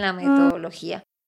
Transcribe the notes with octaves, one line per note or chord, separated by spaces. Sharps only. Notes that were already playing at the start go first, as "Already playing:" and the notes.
C#4